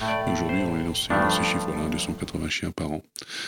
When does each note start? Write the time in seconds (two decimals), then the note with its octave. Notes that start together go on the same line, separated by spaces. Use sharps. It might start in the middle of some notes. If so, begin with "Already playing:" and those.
Already playing: A2 A3
0.08 D5
0.49 C5
1.10 G2 F3 A3 D4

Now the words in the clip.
Mais aujourd'hui, on est dans ces, dans ces chiffres-là, 280 chiens par an,